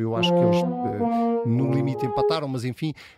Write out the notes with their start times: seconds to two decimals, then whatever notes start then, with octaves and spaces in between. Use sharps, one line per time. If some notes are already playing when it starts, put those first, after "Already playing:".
0.16 F3
0.61 B3
0.99 A#3
1.56 A#2
1.94 G#4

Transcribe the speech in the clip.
Eu acho que eles, no limite, empataram, mas enfim,